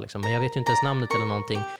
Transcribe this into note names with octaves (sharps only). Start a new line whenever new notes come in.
A#4 A#5
D5 A#5
A#4 C#6
G4